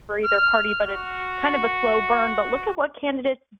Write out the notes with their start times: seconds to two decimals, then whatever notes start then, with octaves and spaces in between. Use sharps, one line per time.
0.25 F6
0.85 F#4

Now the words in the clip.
for either party, but it's kind of a slow burn. But look at what candidates